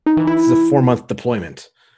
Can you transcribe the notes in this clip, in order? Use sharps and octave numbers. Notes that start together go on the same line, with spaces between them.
D#4
E3
E4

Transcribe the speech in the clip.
this is a four month deployment